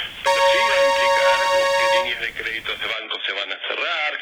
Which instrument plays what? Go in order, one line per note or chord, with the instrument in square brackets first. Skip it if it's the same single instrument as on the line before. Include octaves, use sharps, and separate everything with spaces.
[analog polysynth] C#5 A#5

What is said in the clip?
pero sí va a implicar que líneas de créditos de bancos se van a cerrar,